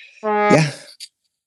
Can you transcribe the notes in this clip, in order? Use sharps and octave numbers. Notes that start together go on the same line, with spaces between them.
G#3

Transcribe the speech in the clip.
yeah,